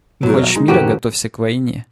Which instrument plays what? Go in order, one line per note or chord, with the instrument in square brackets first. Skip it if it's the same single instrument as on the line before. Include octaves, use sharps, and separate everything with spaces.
[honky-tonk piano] B2 [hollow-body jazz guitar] F#3
[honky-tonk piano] G#3 D#4
[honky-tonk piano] F#1 D#3 A4 [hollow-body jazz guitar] A#2 F#4 G4